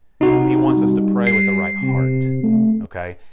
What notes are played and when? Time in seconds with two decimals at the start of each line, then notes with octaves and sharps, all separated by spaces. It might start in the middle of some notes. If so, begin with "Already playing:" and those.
0.21 C3 D#4 F#4
0.76 G3
1.27 C7
1.83 C3
2.44 A3